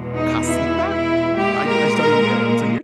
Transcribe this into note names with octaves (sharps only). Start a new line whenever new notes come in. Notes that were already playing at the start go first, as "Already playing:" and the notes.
Already playing: E2 B2 G#3
D#4
E4
E4
A#2 G#3 G4
A#4
A#4